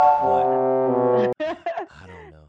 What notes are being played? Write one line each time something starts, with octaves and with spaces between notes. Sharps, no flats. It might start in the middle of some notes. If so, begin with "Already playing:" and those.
Already playing: D5 F#5 A5 C#6 F6
C3
B2